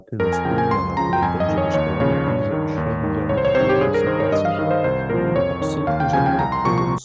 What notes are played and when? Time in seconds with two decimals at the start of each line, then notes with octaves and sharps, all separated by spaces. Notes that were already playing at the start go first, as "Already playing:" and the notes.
0.20 F2 A#4
0.33 G#5
0.45 C#3 F3 G5
0.58 G#5
0.71 C#2 C6
0.97 C#3 F3 A#5
1.13 G5
1.22 F2 G#5
1.40 D#5
1.48 D#3
1.58 C#5
1.74 D#2 C#5
2.00 C#3 F3 C#5
2.26 G2
2.52 D#3
2.78 D#2
3.03 D#3
3.29 C2 C#5
3.37 C5
3.45 C#5
3.55 C3 D#3 C5
3.69 G4
3.81 G2 G#4
3.94 A#4
4.07 D#3 C5
4.20 C#5
4.32 G2 D#5
4.45 F5
4.59 D#3
4.71 C5
4.84 C2 C5
5.10 A#2 F3 A#4
5.36 F2 C#5
5.61 D#3 C#5
5.87 D#2 F5
6.00 G5
6.13 C#3 F3 G#5
6.26 G5
6.39 C2 A#5
6.52 C6
6.65 A#2 F3 C#6
6.78 C#6